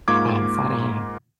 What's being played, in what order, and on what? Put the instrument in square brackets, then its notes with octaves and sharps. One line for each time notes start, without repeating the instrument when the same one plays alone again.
[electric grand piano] G#2 A#3 F4 C#6 D6 G#6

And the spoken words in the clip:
a fare